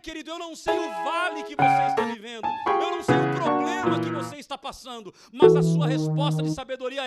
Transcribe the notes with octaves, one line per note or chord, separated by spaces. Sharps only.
E4 G#4 G#5
C#3 F#5 G5
A#3 A4 A#5
G#5 A5
F4 G4 G#4 G5 B5 C#6
C#3 E3 B3 G#4 B4
A#3 D4 F#4 C#6
A#2 E3
E3 F#4 A4
D#3